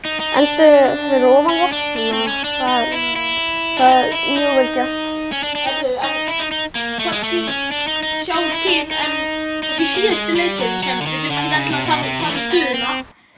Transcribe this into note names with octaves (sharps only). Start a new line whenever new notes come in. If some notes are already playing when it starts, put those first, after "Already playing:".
D#4
D#4
D4
C#4
D4
D4
C4
C#4
D4
D#4
E4
E4
D4
D#4
E4
D#4
C#4
D4
D4
D#4
D#4
E4
D#4
D#4
A#3
A3
G#3
A3
C#4
D4
D#4
D#4
D#4
E4
D4
D#4
D#4
D#4
C#4
A#3
G#3
G3
F#3
F#3
D3
D#3
D3
C#3
C3
B2
C3
E3
A3
A#3
B3
C4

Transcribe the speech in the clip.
endu fyrir ofan það, þannig að það er, það er mjög vel gert. Erðu, en kannski sjá til en kannski síðasti leikurinn sem við þurfum ekki endilega að tala, tala um stuðina